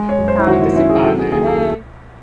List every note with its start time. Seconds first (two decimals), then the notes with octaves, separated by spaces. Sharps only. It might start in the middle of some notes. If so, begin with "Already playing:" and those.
Already playing: G#3
0.09 C#5
0.19 F#2
0.28 C5
0.38 E4
0.47 D#3 F#4
0.62 E4
0.75 C#4 E4
0.90 G#4
1.03 F#3 A4
1.19 G#4
1.32 D#2 G#4
1.47 A4